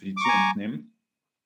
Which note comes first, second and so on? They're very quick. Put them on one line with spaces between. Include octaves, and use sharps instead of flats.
D6 C#6 A#5 G#5